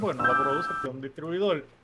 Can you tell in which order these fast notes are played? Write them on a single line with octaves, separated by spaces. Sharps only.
E6 G6 D6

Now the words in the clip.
Porque no lo produce, tiene un distribuidor